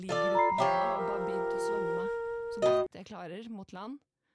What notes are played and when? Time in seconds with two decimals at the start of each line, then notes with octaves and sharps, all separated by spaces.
0.09 F4 A4 D5
0.35 A#5 B5 C7
0.58 F3 G4 C#5 E5
0.98 A#4
2.62 A2 F#4 D#5